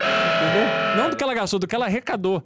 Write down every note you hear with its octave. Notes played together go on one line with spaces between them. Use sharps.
C#5 E5 F5